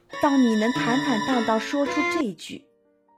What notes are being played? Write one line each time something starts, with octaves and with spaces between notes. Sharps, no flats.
C#5 B5 A6 A#6
D3 D#3 A3
C#4 A4
F4 B4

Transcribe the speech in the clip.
当你能坦坦荡荡说出这句